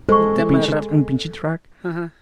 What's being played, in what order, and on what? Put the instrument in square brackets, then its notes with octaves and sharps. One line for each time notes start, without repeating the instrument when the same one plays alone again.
[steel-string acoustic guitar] G#3 [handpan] A4 [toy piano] C5 C#6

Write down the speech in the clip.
Un tema de pinche, rap. un pinche track Ajá.